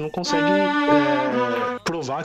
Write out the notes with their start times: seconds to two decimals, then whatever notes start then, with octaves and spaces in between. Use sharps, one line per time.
0.28 D4
1.33 B3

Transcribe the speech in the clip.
não consegue é, provar